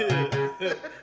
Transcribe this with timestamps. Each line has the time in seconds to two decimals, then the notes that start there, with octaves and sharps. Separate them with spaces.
0.10 C#3
0.32 C#3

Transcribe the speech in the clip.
Yeah.